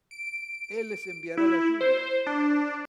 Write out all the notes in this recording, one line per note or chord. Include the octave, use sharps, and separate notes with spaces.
D7
E4
C5
D4